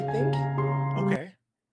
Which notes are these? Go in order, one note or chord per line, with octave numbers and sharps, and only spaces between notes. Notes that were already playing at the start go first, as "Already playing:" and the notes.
Already playing: C#3 F5
G#5
C#3
A#5
C#3 C6
G3